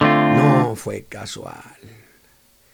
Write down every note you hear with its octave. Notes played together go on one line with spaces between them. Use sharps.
D3 A3 C4 F4